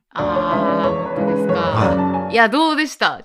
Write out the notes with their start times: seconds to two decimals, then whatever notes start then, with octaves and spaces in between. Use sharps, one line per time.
0.19 D2 D5
0.35 C#5
0.51 C#3 E3 G#3 E5
0.68 D5
0.83 E2 C#5
1.06 B4
1.16 C#3 E3 G#3
1.27 B4
1.49 F#1 C#5
1.65 C#5
1.82 F#2 C#3 F#3 D5
1.98 A5
2.14 G#5